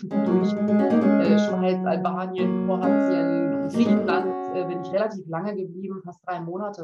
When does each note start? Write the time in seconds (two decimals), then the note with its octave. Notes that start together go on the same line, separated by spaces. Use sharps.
0.11 G#3 C#4
0.26 F#3 A#3
0.41 G#3
0.57 G#3
0.68 G#3
0.79 C#4 F#4
0.90 A#3 D#4
1.01 G#3 C#4
1.25 G#3
1.47 F#3
2.38 F#3 A#3
2.83 G#3 C#4
3.74 A#3 D#4
3.85 G#3 C#4
3.97 A#3 D#4
4.08 C#4 F#4
4.19 C#4 F#4